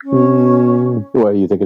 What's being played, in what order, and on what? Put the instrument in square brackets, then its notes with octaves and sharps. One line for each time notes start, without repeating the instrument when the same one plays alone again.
[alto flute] C#4